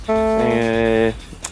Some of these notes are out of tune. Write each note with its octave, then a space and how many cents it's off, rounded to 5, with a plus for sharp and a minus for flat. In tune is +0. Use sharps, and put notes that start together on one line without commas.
A3 +0